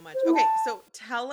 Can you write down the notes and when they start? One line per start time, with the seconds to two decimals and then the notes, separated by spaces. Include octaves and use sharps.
0.14 C5
0.24 E4
0.34 A5